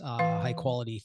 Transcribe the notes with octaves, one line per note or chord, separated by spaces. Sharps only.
E3 F5